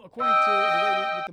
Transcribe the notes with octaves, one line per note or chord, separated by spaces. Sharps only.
D#5 G5 E6